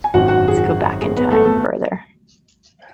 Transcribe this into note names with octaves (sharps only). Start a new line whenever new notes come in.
G#5
G#1 F#2 D#3 F#3 F#4 F#5
F#4 F#5
G#4
F#4
G#4
B3 B4
A3 A4
A3 A4